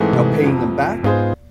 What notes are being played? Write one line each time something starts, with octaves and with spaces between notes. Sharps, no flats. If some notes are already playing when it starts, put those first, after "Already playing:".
Already playing: G#2 E3 A3 C4 G#4
C3
F2 C3 F3
G#2 G#3 B3 F4 G#4 C5